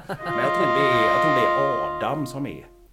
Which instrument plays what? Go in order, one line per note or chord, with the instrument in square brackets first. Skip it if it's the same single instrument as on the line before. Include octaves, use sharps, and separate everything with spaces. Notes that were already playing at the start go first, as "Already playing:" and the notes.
[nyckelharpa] F4 D#5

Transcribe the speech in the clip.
Men jag tror det är, jag tror det är Adam som är